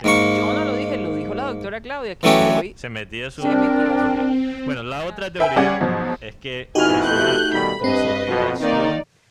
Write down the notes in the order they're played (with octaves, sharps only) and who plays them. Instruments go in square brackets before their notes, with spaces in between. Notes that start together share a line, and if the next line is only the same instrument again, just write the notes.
[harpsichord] G#2 A#3 C#6
E3 F#3 A3 C#4 G4
[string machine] C4 [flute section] D4 A#4 G5
[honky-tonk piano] B4 E5 G5 G#5
G3 C#4 G#4 D5 F#5 G#6
G#2 B2 F3 F#3
[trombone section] F2 B2 E4 [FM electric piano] D#4 F#4 G4 [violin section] G#5 F6
[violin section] A3 F#6 G6
[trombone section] B2 D#3 G3 [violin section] B5
[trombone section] G2 [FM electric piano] C4 [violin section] B4 D#5
[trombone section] F2 B2
[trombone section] D#3 A#3 [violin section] D#4 D5